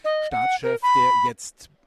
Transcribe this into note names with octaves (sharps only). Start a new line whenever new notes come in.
D#5
F#5
A#4
B5